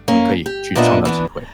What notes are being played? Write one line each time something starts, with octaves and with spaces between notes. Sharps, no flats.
A#3 C#4
G4
A#2 A#3 B3 D4 D#5 E5
E3 B3 D4